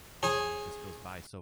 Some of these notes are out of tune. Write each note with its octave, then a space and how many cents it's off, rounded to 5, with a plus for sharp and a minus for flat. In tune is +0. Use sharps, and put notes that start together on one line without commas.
G#4 +0 C#5 -45 G#5 +0